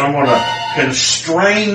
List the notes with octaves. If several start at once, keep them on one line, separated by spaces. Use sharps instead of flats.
F5 A5 A#5 F#6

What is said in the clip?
I'm going to constrain